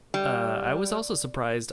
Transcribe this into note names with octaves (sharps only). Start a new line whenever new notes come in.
G3